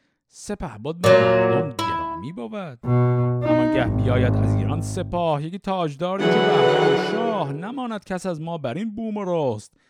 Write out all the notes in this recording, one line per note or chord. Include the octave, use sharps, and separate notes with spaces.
A#2 F#3
E4
B2
D#4
G#1
D3 E3 F#3 G#4 B4 F#5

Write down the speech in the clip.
سپه بود به مردم گرامی بود. همانگه بیاید از ایران سپاه یکی تاجداری چو بهرام شاه. نماند کس از ما بر این بوم رست